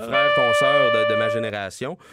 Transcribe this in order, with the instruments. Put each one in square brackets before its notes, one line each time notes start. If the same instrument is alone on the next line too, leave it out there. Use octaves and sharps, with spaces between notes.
[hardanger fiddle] D5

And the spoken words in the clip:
confrères, consoeurs de, de ma génération.